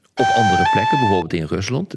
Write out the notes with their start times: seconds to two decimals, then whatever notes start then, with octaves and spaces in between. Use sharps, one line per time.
0.19 G5
0.65 A5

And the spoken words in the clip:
op andere plekken, bijvoorbeeld in Rusland.